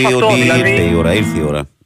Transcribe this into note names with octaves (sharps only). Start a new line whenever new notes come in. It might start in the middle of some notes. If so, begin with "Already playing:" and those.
A#2 F3 C4 E4
A#2 F3 C4 E4
A2 E3 A#3
A2 E3 A#3